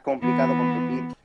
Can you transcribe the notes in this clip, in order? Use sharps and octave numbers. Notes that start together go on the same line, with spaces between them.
E3 B3